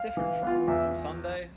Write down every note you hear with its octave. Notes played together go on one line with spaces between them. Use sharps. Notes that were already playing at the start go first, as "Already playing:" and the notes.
Already playing: F5
E3
B3 F4
E2 E5